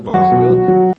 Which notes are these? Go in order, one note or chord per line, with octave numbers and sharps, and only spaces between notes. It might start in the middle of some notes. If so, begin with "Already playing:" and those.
F#3 F#4
B2
F#3
F#3